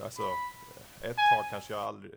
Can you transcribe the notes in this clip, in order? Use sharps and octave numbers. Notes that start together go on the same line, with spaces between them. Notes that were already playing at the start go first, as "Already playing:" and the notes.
B5
G#5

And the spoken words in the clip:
Alltså, ett tag kanske jag aldrig...